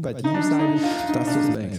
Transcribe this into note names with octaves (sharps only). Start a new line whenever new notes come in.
D#4
D4
D#4
F4
D#4
D4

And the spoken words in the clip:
bei dir sein, dass du es merkst.